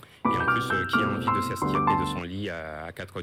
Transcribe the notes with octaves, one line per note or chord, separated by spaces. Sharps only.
C2 B2 B3 B5 D6
G6
D6 F6
E6 G6
C2 B2 A3 C4 D6 F6
C6 E6
D2 D3 G3 B3 D4 C6
D6
A5 C6